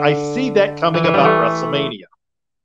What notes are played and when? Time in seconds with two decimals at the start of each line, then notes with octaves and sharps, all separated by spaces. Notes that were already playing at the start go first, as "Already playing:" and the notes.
Already playing: D3
0.94 E3
1.04 E3
1.14 G3
1.24 A3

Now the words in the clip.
I see that coming about WrestleMania.